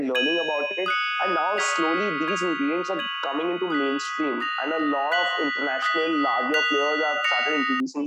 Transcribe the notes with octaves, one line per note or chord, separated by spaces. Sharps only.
G#6 D#7 F#7
D#6 F#6 C#7
C#6 F6 G#6 B6 F7
C#6 G#6 C#7 F7
G#6 D#7 F#7
D#6 F#6 B6
D#6 A#6 F7
F#6 B6 F#7
D#6 F#6 B6
F#6 B6 F7
D#6 A#6 C#7 F7